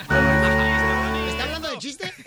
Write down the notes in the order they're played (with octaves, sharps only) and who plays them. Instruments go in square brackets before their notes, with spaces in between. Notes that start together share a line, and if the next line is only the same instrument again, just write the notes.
[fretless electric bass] D2 [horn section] A2 F#4 [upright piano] C#4 F#6 [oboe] A#5